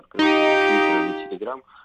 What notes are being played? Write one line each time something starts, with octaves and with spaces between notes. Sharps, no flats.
D#4 F4 G4